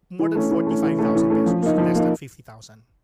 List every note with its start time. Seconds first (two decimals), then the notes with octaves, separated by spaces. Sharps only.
0.19 E3
0.35 A3 C#4
0.51 E3
0.66 A3 C#4
0.83 E3
0.99 A3 C#4
1.15 E3
1.30 A3 C#4
1.46 F3
1.62 A#3 D#4
1.78 F3
1.95 A#3 D#4